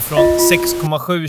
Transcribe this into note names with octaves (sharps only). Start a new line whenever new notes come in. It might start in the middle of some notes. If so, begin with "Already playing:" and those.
F4 D#5
F4
F4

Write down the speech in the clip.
från 6,7